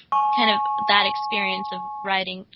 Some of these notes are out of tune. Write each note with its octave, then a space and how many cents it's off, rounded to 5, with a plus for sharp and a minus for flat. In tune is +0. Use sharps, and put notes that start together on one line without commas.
G#5 +25 C#6 -20